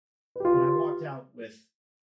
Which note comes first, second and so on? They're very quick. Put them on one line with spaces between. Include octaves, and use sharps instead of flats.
B4 G4 F4